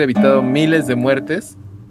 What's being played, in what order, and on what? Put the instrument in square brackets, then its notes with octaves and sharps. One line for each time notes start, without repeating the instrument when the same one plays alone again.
[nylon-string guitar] G#3 A3 D4 D5 E5 F#5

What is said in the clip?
evitado miles de muertes